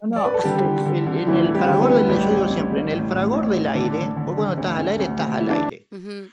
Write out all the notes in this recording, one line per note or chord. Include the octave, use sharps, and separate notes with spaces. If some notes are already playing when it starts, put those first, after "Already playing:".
D5
B4
A4
D3 G3 G4
D3
D3
D3
D2 E3 E4
D3 E4
G3 G4
D3
B3 B4
D2
A1 G3 G4
A1
A1
A1
A2
A2
A1
A2
D3 D4
D3
D3
D3
D2
D2
D2
D2
E3 E4
D4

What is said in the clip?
No, no, el- el- en el fragor del, yo digo siempre, en el fragor del aire, vos cuando estás al aire, estás al aire.